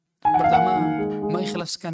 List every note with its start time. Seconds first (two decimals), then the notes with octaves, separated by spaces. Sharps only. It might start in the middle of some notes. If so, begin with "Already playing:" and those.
0.25 D#3 G#5
0.34 F#5
0.44 F5
0.50 A#3 F#5
0.74 D#3
0.98 G#3
1.22 G#3